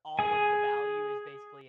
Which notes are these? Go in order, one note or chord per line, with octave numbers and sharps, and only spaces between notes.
G#4 G#5